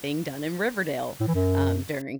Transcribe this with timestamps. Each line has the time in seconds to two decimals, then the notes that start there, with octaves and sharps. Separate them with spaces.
1.20 A2
1.28 E3
1.35 F#2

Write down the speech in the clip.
being done in Riverdale um during